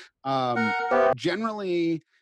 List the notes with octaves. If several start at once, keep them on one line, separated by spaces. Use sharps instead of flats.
A#4 F#5
B3 G4 C5 E5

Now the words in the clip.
Um, generally